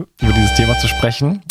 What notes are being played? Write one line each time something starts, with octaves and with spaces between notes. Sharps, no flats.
C2 G5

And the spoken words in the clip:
über dieses Thema zu sprechen.